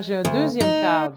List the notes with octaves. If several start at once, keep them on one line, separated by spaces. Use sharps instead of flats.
D2
D#4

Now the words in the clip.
j'ai un deuxième cadre,